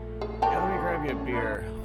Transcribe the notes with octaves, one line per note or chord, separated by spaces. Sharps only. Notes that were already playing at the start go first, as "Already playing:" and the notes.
G#4
F3 D4 F#4 A#4 G5 A5
C#4
D4 E4 B4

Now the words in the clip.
Yeah, let me grab you a beer,